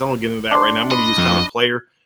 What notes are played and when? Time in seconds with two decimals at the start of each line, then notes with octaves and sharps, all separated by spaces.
0.51 D4 C6
0.91 D#5 B5
1.18 F2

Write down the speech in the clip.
I don't get into that right now. I'm going to use kind of player.